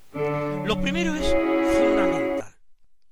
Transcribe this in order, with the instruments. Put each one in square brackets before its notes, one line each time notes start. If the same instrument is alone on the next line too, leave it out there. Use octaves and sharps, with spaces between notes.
[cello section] D3 D4 A4
F#3
C#4 D#4 E4 F#4 G#4 C#5